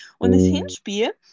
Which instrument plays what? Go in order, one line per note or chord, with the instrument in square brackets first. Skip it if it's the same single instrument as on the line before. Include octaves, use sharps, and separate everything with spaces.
[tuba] F#2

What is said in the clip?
Und das Hinspiel